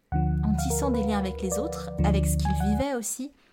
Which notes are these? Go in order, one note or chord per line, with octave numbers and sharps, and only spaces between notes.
D2 D3 F3 F#5
F5
A#4
B4
B4
D5
D2 D3 F3
G#5
F#5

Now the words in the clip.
En tissant des liens avec les autres, avec ce qu'ils vivaient aussi,